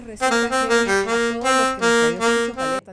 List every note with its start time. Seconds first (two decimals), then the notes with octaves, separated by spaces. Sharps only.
0.22 C4
0.31 A#3
0.50 C4
0.69 A#3
0.87 G3
1.06 A#3
1.44 C4
1.81 A#3
2.19 A#3
2.56 C4